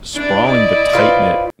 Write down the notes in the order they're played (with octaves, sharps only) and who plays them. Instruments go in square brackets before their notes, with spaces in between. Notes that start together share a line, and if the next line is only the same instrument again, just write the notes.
[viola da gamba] D4 E4 D5
E4 D5 D#5
[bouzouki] F4 B4 C5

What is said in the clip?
sprawling but tight knit